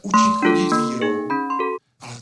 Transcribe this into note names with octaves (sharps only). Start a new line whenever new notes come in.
A3 C6
D4 F4 A4
A#3
D#4 G#4
C#4 B5
C6
F#4 A4